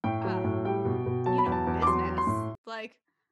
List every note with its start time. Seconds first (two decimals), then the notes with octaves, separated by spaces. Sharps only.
0.04 A2 G5
0.25 F#3
0.44 A2
0.65 G3 G5
0.85 B2
1.06 B2
1.26 F#3 A5
1.38 B5
1.46 E2
1.52 A5
1.67 E2
1.82 D6
1.87 F#3 C6
2.07 F#3
2.18 C6
2.27 A2